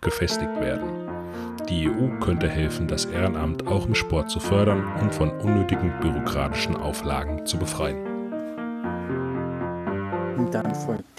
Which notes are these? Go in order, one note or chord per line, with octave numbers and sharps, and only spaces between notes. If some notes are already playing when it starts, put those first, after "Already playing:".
A#4
A3
D#4
F3
F2
A#3
D#4
A2
A#3
D#3
A#2
G3
A#3
C3
F3
A4
A3
F2
G2
D#3
C4
F4
C2
A#2
G2
A3
A3
A3
D#4
D#3
G3
A#3
D#4
A#3
F2
C3
F2
F2
G2
F3
F3
D3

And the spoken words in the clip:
gefestigt werden. Die EU könnte helfen, das Ehrenamt auch im Sport zu fördern und von unnötigen bürokratischen Auflagen zu befreien. Dann folgt